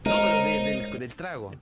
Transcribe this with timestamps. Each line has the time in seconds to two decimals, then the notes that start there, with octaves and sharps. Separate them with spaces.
0.06 G#3 D#4 A#4 C5 C#5 D#5